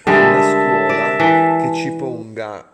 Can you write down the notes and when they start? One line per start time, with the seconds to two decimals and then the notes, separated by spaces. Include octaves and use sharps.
0.07 D3 G3 G#3 A#4 E5 A5
0.89 D5
1.20 E3